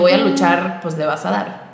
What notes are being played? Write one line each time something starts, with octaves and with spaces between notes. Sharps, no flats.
C#4